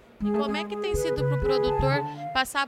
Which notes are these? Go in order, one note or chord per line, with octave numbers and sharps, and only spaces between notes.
G#3 G#4
A3
G#3 G#4
G#4
D3 B4
C#3 B4
D3 G#4
D3 A5
C#3
D3 A5
F5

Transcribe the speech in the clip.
E como é que tem sido para o produtor passar